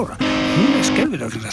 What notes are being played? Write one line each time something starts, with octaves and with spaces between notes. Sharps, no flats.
C4 D#4